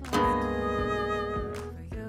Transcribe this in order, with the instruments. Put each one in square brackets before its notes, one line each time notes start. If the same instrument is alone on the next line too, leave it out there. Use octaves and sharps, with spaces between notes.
[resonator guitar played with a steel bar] G2 G#3 [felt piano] A#3 B3 [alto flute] G#4 [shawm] D#5